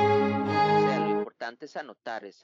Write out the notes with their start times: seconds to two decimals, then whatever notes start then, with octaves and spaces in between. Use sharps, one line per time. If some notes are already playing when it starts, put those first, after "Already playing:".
Already playing: G#2 G#3 C#4 G#4
0.48 D#3 G#3 D#4 G#4